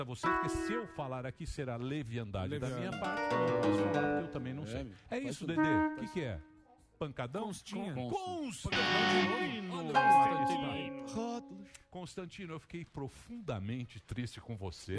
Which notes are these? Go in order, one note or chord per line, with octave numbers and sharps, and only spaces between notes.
E4 F#4
F5
D4
A#4
B2
A#2
G#2
G2
D3
D#4
G2 F#4 F#5
C#4 C5 G#5 G6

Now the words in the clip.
a vocês, porque se eu falar aqui será leviandade Leviano. da minha parte, eu não posso falar, porque eu também não é, sei. É isso, Dedê. O que, que é? Pancadão? Constantino. Constantino. Pancadão de novo. Olha, Constantino. Rótulos. Constantino, eu fiquei profundamente triste com você.